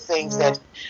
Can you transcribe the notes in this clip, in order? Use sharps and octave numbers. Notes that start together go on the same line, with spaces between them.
C#3 G#3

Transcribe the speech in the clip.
things that